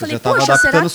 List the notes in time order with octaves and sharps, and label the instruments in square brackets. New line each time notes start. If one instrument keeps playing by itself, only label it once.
[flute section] E5
F6
G#5
F#6